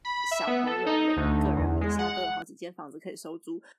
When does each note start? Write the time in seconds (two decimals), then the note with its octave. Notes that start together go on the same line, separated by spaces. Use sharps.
0.05 B5
0.31 E5
0.47 B3
0.67 A4
0.86 D#4
1.17 D2
1.56 E2
1.81 G#3
1.99 F#5